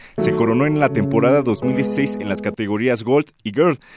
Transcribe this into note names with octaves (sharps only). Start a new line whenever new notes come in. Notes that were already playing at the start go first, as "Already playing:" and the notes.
D#3 F#3 A3
C#3
G#3 B3